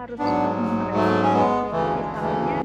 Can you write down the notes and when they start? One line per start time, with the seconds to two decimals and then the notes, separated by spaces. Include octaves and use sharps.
0.19 G#2 F#3 B3 D4
0.95 A3
1.23 C#4
1.33 G#3 B3
1.62 G#3
1.70 D2 C#3 E3 A3
1.96 G#3
2.22 A3